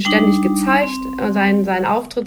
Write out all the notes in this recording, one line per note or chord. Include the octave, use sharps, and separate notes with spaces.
G3 D4 D#4
C4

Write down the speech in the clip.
ständig gezeigt, äh, sein, sein Auftritt,